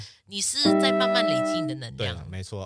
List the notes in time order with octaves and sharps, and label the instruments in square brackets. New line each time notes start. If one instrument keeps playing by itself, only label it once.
[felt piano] G3 [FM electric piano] D#4 [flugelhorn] E5